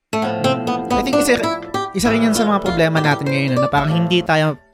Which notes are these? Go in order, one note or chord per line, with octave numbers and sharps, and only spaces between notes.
A3
A2 F3 B3
C4
B3
B3
D4
E4
G4
A2 E3 G3 E4
F4
F4
G4
F4
G4
C5
C5
D5
E5
A2 F3 D5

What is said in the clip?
Mm. I think isa isa rin yan sa mga problema natin ngayon no, na parang hindi tayo